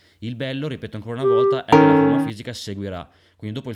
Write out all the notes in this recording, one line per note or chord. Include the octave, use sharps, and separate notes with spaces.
G4
D#3 C#4 A4 A#4